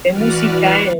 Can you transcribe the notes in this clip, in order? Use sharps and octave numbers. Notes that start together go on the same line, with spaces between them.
E3 F#4 B4 D5 F6